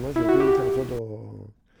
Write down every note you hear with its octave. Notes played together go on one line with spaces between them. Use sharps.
E4
F#4
G4